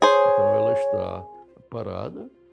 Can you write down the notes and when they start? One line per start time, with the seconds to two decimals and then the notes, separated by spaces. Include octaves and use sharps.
0.02 G#4 C5 C#5